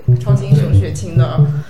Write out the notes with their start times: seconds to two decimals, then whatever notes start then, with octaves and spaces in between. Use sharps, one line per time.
0.08 B2
0.29 C3
0.52 D3
0.73 G2
1.16 B2
1.38 D3